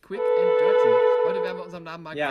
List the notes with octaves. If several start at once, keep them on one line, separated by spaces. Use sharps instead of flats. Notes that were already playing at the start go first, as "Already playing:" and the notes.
A4 B4